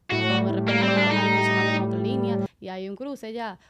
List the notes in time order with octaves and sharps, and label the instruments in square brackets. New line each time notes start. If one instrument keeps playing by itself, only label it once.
[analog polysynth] A2 [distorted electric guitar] F#4
[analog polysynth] G3
A2
[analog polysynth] G3 [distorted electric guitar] A#3
[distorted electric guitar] C4
[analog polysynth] G3
[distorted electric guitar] D4
[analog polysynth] G3 [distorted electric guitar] D#4